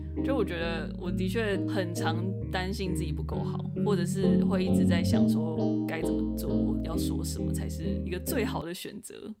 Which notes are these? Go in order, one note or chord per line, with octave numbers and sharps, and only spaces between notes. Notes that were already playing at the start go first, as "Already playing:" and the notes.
Already playing: D#2 D3 G3 D#4
D#2 D3 G3 C4 D#4
A1 A2 F#3
A1 A2 F#3
A2 G3 A#3 D#4
A2 G3 A#3 D#4
D2 C3 D#3
D2 C3 D#3
G2 D3 F#3
G2 D3 F#3
G1 F#2 F#3 A3 C4
G1 F#2 F#3 A3 C4
A#2 A3 D#4 G4
A#2 A3 D#4 G4
A#1 A#2 A3 C4 D#4
A#1 A#2 A3 C4 D#4
D#2 D#3 G3 C4
D#2 D#3 G3 C4
D#2 D#3 G3 C4
D#2 D#3 G3 C4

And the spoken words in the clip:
就我觉得我的确很常担心自己不够好，或者是会一直在想说该怎么做或要说什么才是一个最好的选择。